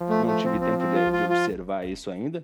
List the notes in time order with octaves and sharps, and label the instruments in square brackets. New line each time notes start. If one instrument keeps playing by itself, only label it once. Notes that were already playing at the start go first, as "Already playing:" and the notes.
Already playing: [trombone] F3
[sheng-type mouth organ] A3
A3
[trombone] F3 [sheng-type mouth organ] C4
[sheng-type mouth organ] C4
C4
F4
F4
F4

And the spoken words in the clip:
Não tive tempo de, de observar isso ainda.